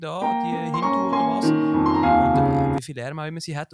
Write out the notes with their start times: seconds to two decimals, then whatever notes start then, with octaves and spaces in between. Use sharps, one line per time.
0.22 A#3 G5 A#5
0.52 A#3
0.74 C6
0.82 C#4 A#5 C#6
1.12 A#3 G#5 C6
1.43 D#3
1.74 F2
1.86 C6
1.94 A#5
2.03 D#2 F5 G#5
2.34 C#3